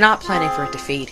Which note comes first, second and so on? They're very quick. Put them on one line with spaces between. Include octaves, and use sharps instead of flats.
F4 G#4 C4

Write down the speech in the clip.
not planning for it to fade